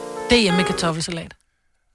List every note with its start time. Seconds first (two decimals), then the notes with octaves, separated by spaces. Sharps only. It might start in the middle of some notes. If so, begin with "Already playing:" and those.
Already playing: D3 F3 A#3
0.14 A4
0.48 C3 D#3 F#3 G#4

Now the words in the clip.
DM med kartoffelsalat.